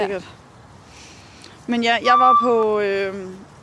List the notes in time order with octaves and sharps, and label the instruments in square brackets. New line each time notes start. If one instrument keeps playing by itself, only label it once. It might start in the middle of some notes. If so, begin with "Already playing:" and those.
[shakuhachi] D6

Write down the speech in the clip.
sikkert. Men jeg, jeg var på, øh,